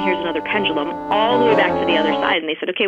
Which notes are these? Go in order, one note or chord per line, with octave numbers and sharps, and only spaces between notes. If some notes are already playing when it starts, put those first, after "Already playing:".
Already playing: G3 D4
G2
G2
C3
F3
F2
G#3
C3 D4
F3 C#4 D#4
F2 C#4
G#3 D4
D3 C#4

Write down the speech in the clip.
Here's another pendulum all the way back to the other side, and they said, okay,